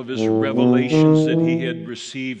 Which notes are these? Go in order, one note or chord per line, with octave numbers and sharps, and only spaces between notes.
A2
B2
D#3
E3